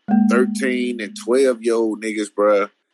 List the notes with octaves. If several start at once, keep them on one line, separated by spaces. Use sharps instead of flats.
G#3 A#3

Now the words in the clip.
thirteen and twelve year old niggas, bro.